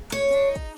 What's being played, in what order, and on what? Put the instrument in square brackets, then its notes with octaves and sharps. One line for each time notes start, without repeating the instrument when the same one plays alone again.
[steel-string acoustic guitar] C#5